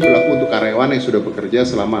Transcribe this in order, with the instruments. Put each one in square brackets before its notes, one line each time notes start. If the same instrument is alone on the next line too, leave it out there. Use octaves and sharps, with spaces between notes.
[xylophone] B4 E5 D7